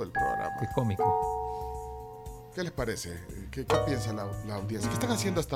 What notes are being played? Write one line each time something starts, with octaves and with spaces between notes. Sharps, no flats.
G5 G#6
A4 F#5 G#5 A#5
G#2 A#4 B4 D5 D#5 F#5 C#6
G#2
A#2 G#3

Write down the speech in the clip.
del programa? Es cómico. ¿Qué les parece? ¿Qué, qué piensa la, la audiencia? ¿Qué están haciendo hasta